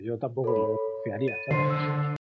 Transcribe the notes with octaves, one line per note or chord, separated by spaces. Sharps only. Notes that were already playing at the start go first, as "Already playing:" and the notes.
A4 C#5 B5
A6 D#7
D3 C5 C6 C7
E6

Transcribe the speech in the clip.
Yo tampoco confiaría, ¿sabes?